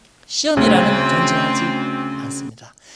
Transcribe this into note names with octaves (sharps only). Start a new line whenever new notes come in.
D2 C#3 C4